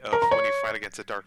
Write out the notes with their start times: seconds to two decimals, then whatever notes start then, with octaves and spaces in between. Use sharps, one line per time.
0.13 A#4
0.22 A#5
0.31 C#5